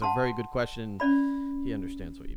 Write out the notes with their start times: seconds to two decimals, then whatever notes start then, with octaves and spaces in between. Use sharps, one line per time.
0.02 F#5 A5 C6
1.00 C#4 D5 B5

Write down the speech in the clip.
a very good question. He understands what you